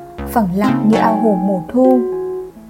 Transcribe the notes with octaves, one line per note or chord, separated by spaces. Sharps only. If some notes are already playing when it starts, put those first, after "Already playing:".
C#2
C#3 A#3 C4 D#4
F#3 A3 D#4 G5 G#5
F#4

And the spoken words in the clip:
phẳng lặng như ao hồ mùa thu.